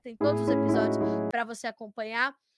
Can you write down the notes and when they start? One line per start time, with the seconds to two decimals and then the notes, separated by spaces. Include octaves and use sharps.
0.20 A2 E4 G#4
0.47 C#4 E4
0.62 A2
0.68 E4
0.74 D#4 F#4
1.00 F#3 E4 G#4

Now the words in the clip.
tem todos os episódios para você acompanhar.